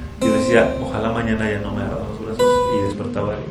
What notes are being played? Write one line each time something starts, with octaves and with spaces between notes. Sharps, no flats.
C4
B4